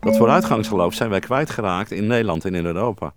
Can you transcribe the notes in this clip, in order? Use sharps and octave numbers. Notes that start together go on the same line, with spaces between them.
A3 C#5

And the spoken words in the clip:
Dat vooruitgangsgeloof zijn wij kwijtgeraakt in Nederland en in Europa.